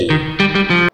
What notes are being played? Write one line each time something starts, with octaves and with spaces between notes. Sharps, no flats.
D#3
G3
G3
F3